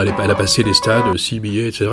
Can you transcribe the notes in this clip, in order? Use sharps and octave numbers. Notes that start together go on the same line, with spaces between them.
G2 E3 B3 C#5
D5
C#5
B4
C#5
B2 F#3 B3 B4